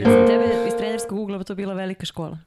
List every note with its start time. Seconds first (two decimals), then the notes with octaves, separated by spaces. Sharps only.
0.05 A#3 A4 C5